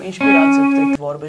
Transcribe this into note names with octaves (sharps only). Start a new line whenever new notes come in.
C#4